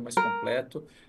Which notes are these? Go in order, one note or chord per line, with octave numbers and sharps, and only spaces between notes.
A#4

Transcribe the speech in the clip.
mais completo.